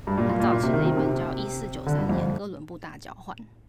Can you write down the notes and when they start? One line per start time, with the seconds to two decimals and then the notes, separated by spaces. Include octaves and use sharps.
0.07 G2
0.18 A#2
0.29 A#2
0.40 A#2
0.52 A#2
0.63 C3
0.73 D#3
0.86 C3
0.97 C3
1.86 D3
1.98 G2
2.09 F2